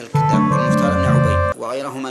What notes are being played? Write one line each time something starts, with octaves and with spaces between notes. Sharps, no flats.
D3 A4 B4
F#3 A3 D4 B4 C#5
D3 C5 D5
F#3 A3 D4
F2
C#3 E3 A3
F2